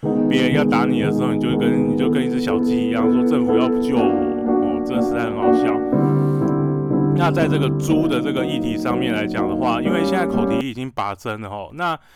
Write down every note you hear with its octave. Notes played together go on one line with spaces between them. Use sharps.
D#3 G#3 B3 D#4
D#3 G#3 B3 D#4
D#3 G#3 B3 D#4
D#3 G#3 B3 D#4
B3 E4 A4
B3 E4 A4
B3 E4 A4
B3 E4 A4
A#3 D4 F#4
A#3 D4 F#4
A#3 D4 F#4
A#3 D4 F#4
D3 G3 C4 E4
D3 G3 C4 E4
D3 G3 C4 E4
D3 G3 C4 E4
F#3 A#3 D#4
F#3 A#3 D#4
F#3 A#3 D#4
F#3 A#3 D#4
G3 A#3 C#4
G3 A#3 C#4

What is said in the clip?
别人要打你的时候，你就跟你就跟一只小鸡一样，说政府要救我。哦，这实在很好笑。那在这个猪的这个议题上面来讲的话，因为现在口蹄疫已经拔针了哈，那